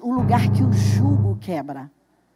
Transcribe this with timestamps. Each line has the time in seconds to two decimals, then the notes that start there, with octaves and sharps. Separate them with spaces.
0.18 G#2 C3 G3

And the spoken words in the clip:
O lugar que o jugo quebra.